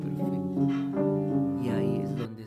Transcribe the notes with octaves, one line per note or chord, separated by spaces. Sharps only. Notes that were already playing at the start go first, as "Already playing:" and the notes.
Already playing: D3 F#3 C#4
F#3 C#4
C#3
G3 D4
C#3
G3 D4
D3